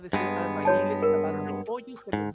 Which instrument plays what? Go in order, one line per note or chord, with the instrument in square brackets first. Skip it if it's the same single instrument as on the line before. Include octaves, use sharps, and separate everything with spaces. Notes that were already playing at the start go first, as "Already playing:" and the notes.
[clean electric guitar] G2 G#3 B3
[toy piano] F#4 C#5 A5
A#4
[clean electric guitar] G#2